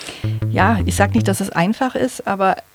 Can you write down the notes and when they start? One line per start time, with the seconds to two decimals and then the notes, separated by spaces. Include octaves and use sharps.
0.24 A2
0.42 A2
0.61 G2
0.80 F2
0.98 G2
1.18 A2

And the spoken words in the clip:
Ja, ich sage nicht, dass es einfach ist, aber